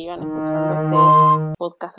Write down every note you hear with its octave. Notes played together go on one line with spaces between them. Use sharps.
D#3
C6